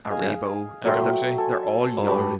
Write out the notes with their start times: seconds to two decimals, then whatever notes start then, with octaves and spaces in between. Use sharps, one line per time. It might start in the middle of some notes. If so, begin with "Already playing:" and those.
0.10 G#4 D#5 F5 G#5
0.85 F#3 A3 G5 C6
1.38 A4 G#5
2.07 F#4 G4 A4 B4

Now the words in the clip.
Lavia, Aribo, they're, Edozie. they're, they're all young.